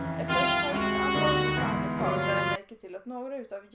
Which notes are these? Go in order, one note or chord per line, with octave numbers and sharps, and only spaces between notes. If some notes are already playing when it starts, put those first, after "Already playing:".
Already playing: F2 C#3 E3
C2 C3 D#3 F4
C#2 C3 D#3 G#3 F#4
D2 D3 G3 A#3 D#4
G#2 E3 G#3 B3
G2 D3 F#3 A#3 F4